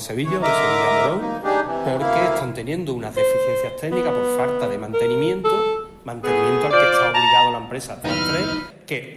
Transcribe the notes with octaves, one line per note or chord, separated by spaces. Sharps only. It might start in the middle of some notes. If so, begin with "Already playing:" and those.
E3 C#5
D3 A#4 D#5 E5 A#5 D6
A#3 D#4
D4 D#4 G4 G#4
C3 E3
D2 A#3 E4 F5
C5
B3
A#4
A4
A3 B3 G#4
F4 C5 D5
A5 A#5
F#1 D#2 B3 D#4 E4 B5 F6